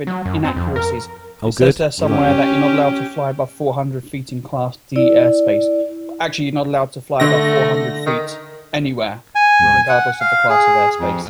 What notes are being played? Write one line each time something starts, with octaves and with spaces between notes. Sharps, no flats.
F#3
F#2
C4
F2
A#4
C#4 G4
E4 D5
D3 A3 A#6
D#3
G#5
F#5
F5
G#4
F2